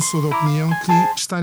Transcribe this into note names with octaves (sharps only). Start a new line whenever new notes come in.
C6
E4 A#5 D6
F5
G#5 C6
G#4 C5 A5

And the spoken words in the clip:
sou da opinião que estar